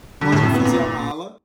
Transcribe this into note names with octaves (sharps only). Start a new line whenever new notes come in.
D3
A2
C3
B3
A#2